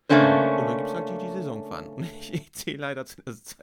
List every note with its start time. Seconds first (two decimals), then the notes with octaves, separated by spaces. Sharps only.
0.09 C#3 A3 A#3 C#4 D4 C5